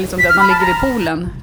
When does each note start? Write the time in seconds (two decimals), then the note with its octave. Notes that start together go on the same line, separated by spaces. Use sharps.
0.19 B6
0.29 F6
0.39 B5
0.50 A5
0.60 A#5